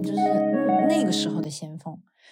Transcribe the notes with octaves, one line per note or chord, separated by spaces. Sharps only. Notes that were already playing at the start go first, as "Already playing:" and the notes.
Already playing: C#3 G#3 D#4
F#5
D#5
C#5
F#5
D#5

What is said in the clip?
就是嗯，那个时候的先锋，